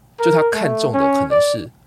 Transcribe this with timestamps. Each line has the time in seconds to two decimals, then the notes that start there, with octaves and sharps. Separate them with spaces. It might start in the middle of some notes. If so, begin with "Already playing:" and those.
0.19 A#4
0.54 A3
0.94 C#4
1.31 D5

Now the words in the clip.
就他看中的可能是